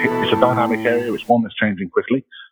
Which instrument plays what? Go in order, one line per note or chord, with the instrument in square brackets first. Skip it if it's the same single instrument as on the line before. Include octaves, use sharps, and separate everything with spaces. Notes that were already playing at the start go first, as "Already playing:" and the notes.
Already playing: [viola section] E3 B3 E4 A4
[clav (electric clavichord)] B2
A2
A2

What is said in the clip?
it's a dynamic area. It's one that's changing quickly,